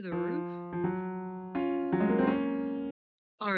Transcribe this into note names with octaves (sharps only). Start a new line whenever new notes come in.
F3
F3
F#3
C#4 F4
F#3
G#3
A#3
C4
A#3 C#4